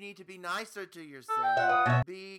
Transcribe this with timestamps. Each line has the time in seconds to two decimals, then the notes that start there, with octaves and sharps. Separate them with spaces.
1.29 A4
1.43 G5
1.57 F4 E5 F#5
1.69 B4 D#6
1.86 B2 C#5 E5